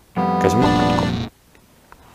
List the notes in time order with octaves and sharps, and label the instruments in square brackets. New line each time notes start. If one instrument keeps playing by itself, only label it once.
[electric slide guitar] F2 G3 [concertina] B3
[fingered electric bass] F1 A#2 [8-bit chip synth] D4 D5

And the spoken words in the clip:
Козьма Прутков.